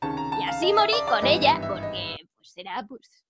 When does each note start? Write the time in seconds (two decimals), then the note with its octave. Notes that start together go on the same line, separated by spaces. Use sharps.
0.02 C#2 C3 D#3 G#3 C#4 A5
0.17 A#5
0.32 A5
0.47 F5
0.62 D#5
0.77 E5
0.93 D5
1.07 D5
1.22 G#1 G2 E3 G3 B3 D#5
1.43 E5
1.62 E5
1.83 D#5